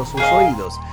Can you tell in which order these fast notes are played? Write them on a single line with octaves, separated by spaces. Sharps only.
G#4 F5 D#5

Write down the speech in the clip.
a sus oídos,